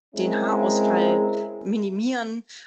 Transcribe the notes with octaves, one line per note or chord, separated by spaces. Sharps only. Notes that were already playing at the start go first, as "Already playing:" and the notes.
G#3 C4 C#4 E4 A#4